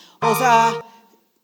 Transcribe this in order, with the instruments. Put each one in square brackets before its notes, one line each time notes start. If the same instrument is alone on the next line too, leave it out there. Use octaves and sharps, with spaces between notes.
[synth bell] D#3 [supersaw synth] A#4 [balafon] A5 A#5 C6 [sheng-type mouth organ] D6 D#6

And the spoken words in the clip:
O sea,